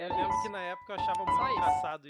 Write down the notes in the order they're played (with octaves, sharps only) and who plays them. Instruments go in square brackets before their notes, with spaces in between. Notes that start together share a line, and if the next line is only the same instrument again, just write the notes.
[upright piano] A5
A5
B5
A5
B5
C6
A5
F#5